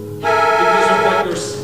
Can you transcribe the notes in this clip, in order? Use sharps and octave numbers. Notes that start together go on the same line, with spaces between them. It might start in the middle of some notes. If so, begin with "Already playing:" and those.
A4 A#4 E5 G#5